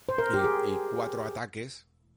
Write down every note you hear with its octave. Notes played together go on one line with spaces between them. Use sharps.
C5
A#4
G4
G#4